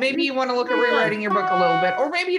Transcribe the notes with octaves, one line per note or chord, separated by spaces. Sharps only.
B4
F#4 F#5